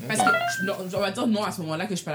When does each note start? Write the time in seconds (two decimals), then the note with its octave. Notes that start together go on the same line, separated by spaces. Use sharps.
0.20 F#5
0.27 F6
0.34 E5
0.41 F5
0.48 G6